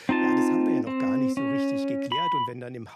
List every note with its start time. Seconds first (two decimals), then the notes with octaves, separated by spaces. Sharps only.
0.09 C4 D#4 F4 A5
0.87 C4
1.37 C#4
2.12 B5